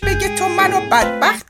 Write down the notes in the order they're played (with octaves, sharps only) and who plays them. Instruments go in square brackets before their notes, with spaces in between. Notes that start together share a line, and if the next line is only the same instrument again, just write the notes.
[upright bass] F#1 C#2 [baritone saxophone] G#4 [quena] G6
[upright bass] G#2 [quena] G5
[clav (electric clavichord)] B1 A2
[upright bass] A3 [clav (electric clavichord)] C4 F4 [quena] B4
[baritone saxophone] G3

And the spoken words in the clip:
بگه تو منو بدبخت